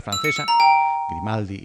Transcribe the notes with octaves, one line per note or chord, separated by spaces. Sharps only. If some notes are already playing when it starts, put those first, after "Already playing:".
E6
C#7
E6
A#5
G5